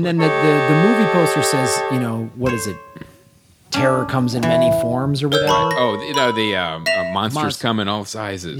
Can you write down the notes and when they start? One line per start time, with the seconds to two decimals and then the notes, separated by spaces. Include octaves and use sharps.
0.20 G4 A4 C#5 D#5 A5
2.46 C5 C#5
3.74 C#4 D4
4.43 E3
5.32 A#4 C#5 E6 G6
5.47 A5 B5 C#6
5.71 A#6
6.14 B5 E6
6.86 E5 A#6 E7 F7